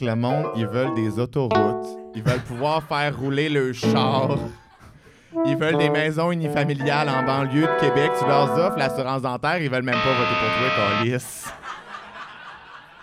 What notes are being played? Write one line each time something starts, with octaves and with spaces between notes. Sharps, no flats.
D5
A4 A#4 C5 C#5 E5 F#5
D#4 F#4 A#4 A5 B5 D6
B4
D#4 E4 G4 D#5 G5 A#5
A3 F#4
A#2 E3 F3 A3 C#4 D4
E4
D3
D3
D#3 E3 A#3 A5
C3 A4
G3 E4 F#4 B4
A3 B3
A4 D#5